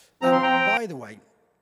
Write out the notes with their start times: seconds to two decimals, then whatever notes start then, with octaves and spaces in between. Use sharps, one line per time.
0.21 F3 C4 A#5
0.32 C6
0.42 G5 A#5